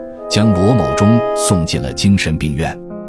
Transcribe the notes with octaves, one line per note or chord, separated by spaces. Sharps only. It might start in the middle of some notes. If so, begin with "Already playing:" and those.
E4 G#4 D#5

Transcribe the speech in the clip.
将罗某忠送进了精神病院。